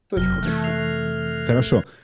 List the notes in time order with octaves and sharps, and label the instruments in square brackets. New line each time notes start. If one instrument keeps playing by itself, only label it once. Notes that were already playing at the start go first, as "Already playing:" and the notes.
[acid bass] F#1 [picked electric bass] F2 C3 [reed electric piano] F#3 [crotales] F6 A#6 G7
[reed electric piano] E3 [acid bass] A3 [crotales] F#6 G#6
[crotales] F#6 C7 F7